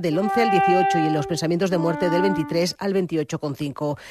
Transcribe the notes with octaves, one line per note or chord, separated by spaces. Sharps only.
G4
D4